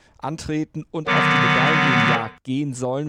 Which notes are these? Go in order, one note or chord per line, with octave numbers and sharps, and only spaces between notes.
D3 D#3 F#3 B3 D6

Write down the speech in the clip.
antreten und auf die Medaillenjagd gehen sollen.